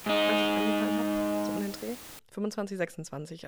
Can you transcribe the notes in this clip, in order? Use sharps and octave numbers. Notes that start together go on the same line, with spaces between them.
G#2 D#4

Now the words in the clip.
als ich angefangen habe, so um den Dreh. 25, 26.